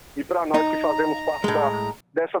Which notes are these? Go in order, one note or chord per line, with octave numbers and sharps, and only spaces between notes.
D#4 A#5
A2 G#3